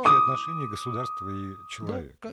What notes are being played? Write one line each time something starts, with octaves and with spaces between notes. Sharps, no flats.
D6 D#6